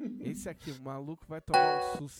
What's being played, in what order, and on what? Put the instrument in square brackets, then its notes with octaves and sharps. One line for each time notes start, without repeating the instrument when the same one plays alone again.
[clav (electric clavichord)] F#4 B4 C#5 [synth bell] G5